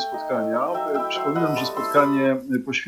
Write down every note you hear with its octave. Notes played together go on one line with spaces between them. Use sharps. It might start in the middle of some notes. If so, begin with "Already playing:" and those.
Already playing: A3 G5
D#4
A3
D#4
F#3 E5 G5
A3 E4 E5 G5
F#3 C5 E5
A3 E4 D#5 F#5
G3 A5 C6
C4 E4 C6 E6
G3 B5 D#6